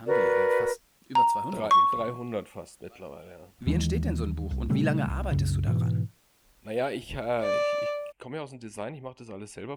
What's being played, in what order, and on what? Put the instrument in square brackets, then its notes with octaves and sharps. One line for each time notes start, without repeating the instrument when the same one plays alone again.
[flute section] F#4 A#4 B4 D5
[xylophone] A#5
C#6
[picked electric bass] D#2 D#3 E3 G#3
C2
A#2 C#3 G3 A3
D1 C2
C2 F#2 C#3
G#2 B2 D#3 E3
[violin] D5